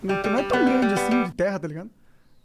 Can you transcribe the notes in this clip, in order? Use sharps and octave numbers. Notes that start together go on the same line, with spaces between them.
G3
G3
G3
B3
G3
G3
B3
G3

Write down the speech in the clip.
Não, não é tão grande assim de terra, tá ligado?